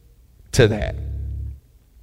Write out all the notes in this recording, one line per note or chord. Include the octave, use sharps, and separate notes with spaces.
C#2 G#2